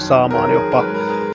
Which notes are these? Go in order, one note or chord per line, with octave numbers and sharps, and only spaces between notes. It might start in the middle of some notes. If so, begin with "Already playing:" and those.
Already playing: F2 D#3 F#3
F2 D#3 F#3 A#4
G#4
A#4
G#2 F#3 B4
A#4
G#4